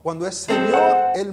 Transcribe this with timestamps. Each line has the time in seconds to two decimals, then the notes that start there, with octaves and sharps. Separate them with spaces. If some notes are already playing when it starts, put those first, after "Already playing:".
0.48 G#3 C4 A4
0.74 C5 F#5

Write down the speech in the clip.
cuando es Señor, Él